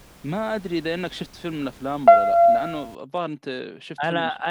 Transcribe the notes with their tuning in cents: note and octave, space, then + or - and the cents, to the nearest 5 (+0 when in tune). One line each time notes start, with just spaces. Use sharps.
F5 -35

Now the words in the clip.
ما أدري إذا إنك شفت فيلم من الافلام ولا لا لأنه الظاهر أنت شفت أنا